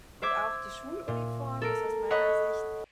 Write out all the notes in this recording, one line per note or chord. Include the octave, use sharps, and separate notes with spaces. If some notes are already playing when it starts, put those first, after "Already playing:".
C5 E5 D6 G#6
A#2
A4 A#4 D7
C#5 D#5 F#5 B5 C#6